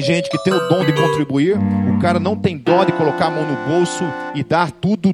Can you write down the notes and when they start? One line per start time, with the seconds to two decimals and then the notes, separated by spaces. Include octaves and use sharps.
0.02 C#5
0.31 E5 D6
0.51 F3 B4 D#6 E6 G6
0.80 D3 C#4 B4 B6
0.96 G4 A#4 B5 C#6 G#6
1.50 G2 A#3
2.66 F3 C4 D4 E4 F#5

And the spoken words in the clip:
gente que tem o dom de contribuir, o cara não tem dó de colocar a mão no bolso e dar tudo